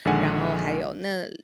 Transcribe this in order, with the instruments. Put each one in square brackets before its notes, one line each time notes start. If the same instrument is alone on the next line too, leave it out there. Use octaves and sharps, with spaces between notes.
[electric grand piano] A#1 D3 D#3 G#3 F#5 G#5